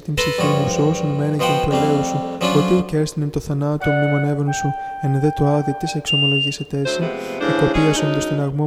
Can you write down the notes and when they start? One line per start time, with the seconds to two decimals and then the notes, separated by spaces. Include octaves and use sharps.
0.18 A4 B4 A5 A#5 C6
0.39 A#1 G2 F3 F#4 C#5
1.39 B2 F3 C5 F#5 G5
1.71 F2 G3 A3 F5
2.41 F3 F#3 C#4 D4 F4
3.81 D4 D5 F#5
4.47 G5
6.08 F7
6.85 D2 F#3 A3 C5
7.01 C3 F3 G#3 A3 B3
7.41 A2 C#3 E3 D4 C5
7.74 G#3 C#4 D4 G#4
7.96 D2 G#3 C#4 D#4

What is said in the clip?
την ψυχή μου, σώσον μένε και του ελαίου σου, ότι ουκ έστεινε το θανάτο μνημονεύον σου, εν δε το άδει, τι εξομολογήσετε εσύ, εκοπίασον το στεναγμό